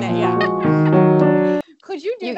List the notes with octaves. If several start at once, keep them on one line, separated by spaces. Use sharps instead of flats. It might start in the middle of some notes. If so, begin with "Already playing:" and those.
Already playing: A#2
F3
F#4
G#3
D#3
F#3
D4